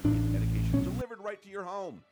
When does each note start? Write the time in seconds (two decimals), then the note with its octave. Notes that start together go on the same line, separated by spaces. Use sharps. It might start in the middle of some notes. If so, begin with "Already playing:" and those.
0.05 A1 A2 D4
0.73 B1 C#4
0.76 B2